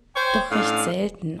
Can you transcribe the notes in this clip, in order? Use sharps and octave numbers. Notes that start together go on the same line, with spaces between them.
C5 C#5 G5
A2 C#4 D4 F5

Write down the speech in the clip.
doch recht selten.